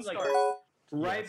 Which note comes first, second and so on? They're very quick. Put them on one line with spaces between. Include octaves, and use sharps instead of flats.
C#5 G#4 B5 F#5